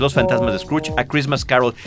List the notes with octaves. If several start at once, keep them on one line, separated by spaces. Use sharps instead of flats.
F#3
D#3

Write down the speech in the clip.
Los fantasmas de Scrooge, A Christmas Carol.